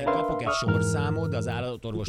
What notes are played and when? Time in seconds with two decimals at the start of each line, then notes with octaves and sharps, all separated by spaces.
0.06 D4 A#4 B4 E5 F5 C6
0.46 E5 C#6 D#6 F6
0.66 F2 G#2 E3 A#4 F6